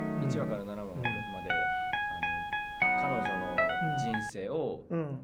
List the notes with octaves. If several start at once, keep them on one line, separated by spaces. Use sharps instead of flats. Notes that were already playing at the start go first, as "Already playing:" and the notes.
Already playing: D#3 F#3 A3 C#4
G#5
F#5
G#5
G#5
G#5
F#3 B3 D#4 F#5
G#5
E5
F#5
G#5